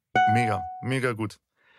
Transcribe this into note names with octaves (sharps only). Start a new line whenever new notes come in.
F#5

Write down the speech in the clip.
Mega, mega gut.